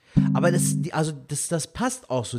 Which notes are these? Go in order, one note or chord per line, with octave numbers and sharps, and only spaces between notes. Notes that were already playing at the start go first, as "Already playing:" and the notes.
D3 G3 C4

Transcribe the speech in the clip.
Aber das, die, also das, das passt auch so.